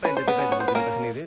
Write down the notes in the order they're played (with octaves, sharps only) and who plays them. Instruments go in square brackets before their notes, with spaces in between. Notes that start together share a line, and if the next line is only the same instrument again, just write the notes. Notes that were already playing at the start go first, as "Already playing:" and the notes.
[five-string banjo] C#4 B4
C5
B3 B4
C#4
C#5
C5
B4
A#3 C#4 A#4